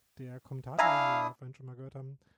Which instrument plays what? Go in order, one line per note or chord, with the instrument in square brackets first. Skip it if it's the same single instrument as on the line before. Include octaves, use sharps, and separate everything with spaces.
[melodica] D4 E4 D#6 [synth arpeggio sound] E5 G#5 A#5 [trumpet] F5